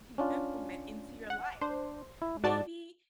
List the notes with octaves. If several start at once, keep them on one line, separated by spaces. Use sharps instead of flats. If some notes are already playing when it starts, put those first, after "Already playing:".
C#4 D4 F4
F#5
D4 C5
E4
G#2 F#4 D5 A5